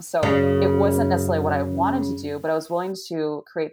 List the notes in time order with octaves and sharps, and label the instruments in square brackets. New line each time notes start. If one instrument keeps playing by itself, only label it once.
[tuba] F#2 [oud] C#3